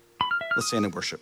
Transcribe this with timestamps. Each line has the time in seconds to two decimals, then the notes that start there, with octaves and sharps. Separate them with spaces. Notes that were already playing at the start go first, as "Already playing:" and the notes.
0.21 B5
0.31 F6
0.41 E5
0.51 F6
0.61 D#6